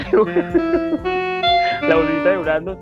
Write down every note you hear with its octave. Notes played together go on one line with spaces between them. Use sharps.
F3
E4
F#4
F5
D4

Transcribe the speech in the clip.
de. La vocecita de Brandon,